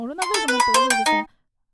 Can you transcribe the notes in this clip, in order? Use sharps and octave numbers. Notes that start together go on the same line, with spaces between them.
C6
A4
B4
B5
C5
G5
D#4